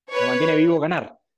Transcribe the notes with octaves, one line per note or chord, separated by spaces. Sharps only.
B4 C#5